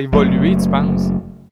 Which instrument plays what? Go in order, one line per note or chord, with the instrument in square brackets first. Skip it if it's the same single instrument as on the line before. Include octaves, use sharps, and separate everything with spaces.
[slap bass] F#1 F#3 A3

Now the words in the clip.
évoluer, tu penses?